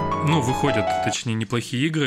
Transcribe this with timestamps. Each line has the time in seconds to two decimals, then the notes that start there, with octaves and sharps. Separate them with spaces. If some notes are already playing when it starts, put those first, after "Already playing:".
Already playing: F#2 D#3 G#3 B5
0.11 C#6
0.30 A5
0.49 G#5
0.67 E5
0.87 F#5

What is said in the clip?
ну, выходят, точнее, неплохие игры.